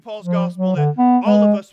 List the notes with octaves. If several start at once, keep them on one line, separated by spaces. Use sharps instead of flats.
F3
F#3
D3
B3
G#3